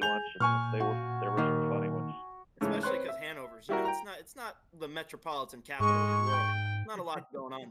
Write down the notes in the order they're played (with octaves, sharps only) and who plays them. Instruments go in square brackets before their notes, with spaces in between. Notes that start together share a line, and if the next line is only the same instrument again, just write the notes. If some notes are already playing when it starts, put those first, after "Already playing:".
[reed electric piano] G#4 G#5 [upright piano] G6 F7
[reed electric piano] A#2 [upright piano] G#5 C#6 F6
[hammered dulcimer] F#4
[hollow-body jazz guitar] D#3 A#3
[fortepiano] G#2 C#3 E3 A3 C#4
C4 B4 C#5 C6 F#6
E5
G3 E4 F#4 A#4
G5 A#5
[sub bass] G#2 [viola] G#3 [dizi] C#6
[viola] G5